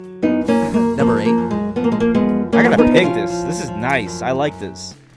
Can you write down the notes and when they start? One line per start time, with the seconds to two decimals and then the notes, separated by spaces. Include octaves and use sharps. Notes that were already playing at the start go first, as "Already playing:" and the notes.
Already playing: F#3
0.22 F#2 B3 D#4
0.48 A#3 C#4
0.61 F#2
0.74 A#3
0.99 F3 A#3
1.25 A#3
1.38 F#2
1.51 G#3
1.76 F3 B3
1.84 A#3
1.92 G#3
2.00 A#3
2.14 F#2 G#3 B3
2.52 F3 A#3 C#4
2.78 B3 D#4
2.91 F3
3.03 C#4 F4
3.30 F3
3.68 F3
4.06 F#2
4.44 F#2